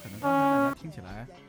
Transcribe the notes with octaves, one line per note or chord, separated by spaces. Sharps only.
C#4